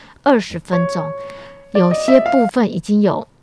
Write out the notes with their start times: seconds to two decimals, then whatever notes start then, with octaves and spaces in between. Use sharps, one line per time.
0.73 C#5
1.75 D5
1.91 D#5
2.08 E5
2.26 F5